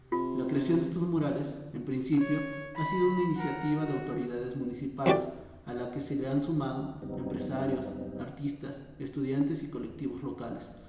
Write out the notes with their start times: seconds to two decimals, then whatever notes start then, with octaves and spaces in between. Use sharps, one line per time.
0.12 C3 F4
2.18 C#5
2.76 B5
3.37 A#4 F#5
3.79 F#4
5.06 F2 E3 F#4 G4 D5
7.02 F#2 G3 B3 C4 D#4